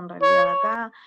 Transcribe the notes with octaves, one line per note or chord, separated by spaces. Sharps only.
C#5